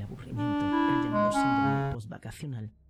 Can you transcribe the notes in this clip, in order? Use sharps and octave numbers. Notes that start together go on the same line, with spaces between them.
D4
E4
G#3
C#4
C#3